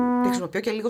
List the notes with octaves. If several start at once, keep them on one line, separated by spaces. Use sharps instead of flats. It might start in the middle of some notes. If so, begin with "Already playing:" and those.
Already playing: B3